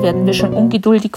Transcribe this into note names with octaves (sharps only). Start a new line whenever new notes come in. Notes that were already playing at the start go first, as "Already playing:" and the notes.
Already playing: B2 C5
F#3
B2 C#5
D5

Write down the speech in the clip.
werden wir schon ungeduldig